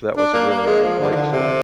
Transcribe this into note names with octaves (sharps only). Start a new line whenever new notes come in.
D4
A#3
A#3
G#3
F3
D3
D#3
D3
C3